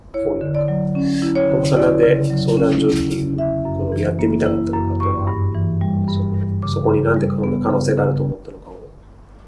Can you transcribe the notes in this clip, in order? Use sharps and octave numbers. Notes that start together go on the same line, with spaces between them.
E4 C#5
D3
D5
F#3
C#4
E4
C#5
D3
E4 D5
C#3
F#3
C#4
E4
C#3
E4 E5
F#2
E3
A#3
E4
F#2
G2 C#6
G2
E3
G3
G2
G2
C#3 D6
C#3
G3
B3
C#3
C#3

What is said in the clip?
多い中、岡本さんなんで相談所っていうことをやってみたかったのかとか、そのそこになんでこんな可能性があると思ったのかを